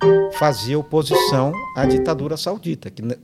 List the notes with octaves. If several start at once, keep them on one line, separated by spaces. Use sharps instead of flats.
E3 G4 D5 A#5 G6
A#5 F#6
F#4 G#4 C5 A5 B5 C#6
C6
G#1 D2 C4 G4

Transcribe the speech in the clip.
fazia oposição à ditadura saudita, que